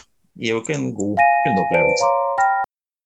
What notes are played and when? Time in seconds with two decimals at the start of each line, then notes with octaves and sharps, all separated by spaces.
1.17 F5 G#5 A#6 D#7
1.71 B4 C5 D5 A5 D7
1.99 C#5 F5 A#5 C6 D6
2.38 G5 B5 F6 A#6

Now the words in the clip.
gir jo ikke en god kundeopplevelse